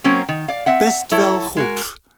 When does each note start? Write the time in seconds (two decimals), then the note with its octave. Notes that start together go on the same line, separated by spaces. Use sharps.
0.04 F#3 A#3 C4 C#4
0.29 D#3
0.48 D5 F5
0.66 C4 E5 F#5
1.11 F#3 E4 A4 C#5
1.57 G#3 F#4 A#4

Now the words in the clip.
Best wel goed.